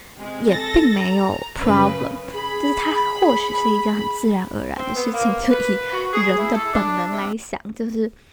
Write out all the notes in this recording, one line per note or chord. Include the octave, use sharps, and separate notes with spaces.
C3 G#3
A4 A6 A#6
A#5
F#2 C#3 B4
G#4 B5
C4
B3
A#3
B4
F#4
G#4
E4
A4
D4
C3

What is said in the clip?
也并没有 problem，就是它或许是一件很自然而然的事情。就以人的本能来想，就是